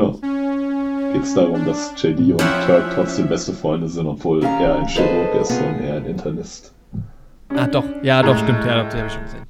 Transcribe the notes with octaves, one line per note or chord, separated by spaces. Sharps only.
C#4
D4
F3 C4 C#4 E4 C#5 E5 F#5
D#3 C#4 G4 D#5 F5 A#5
G#4 A4 B4 C5 D#5
C3 B3 F4 G#4
C#4 D4
A2 G#3 A#5